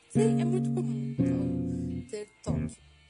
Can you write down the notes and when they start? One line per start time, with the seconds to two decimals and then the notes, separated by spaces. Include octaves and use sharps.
0.15 C#3 A#3
1.18 F1 B2 F3 C#4
2.47 F1 D#2 C3